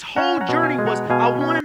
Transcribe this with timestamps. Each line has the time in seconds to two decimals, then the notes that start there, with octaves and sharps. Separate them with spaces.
0.16 C#4 F#5 A#5
0.41 F#5 A#5
0.49 B2
0.63 F5 G#5
0.79 G#3
0.86 F#5 A#5
1.10 B2 F5 G#5
1.41 C#4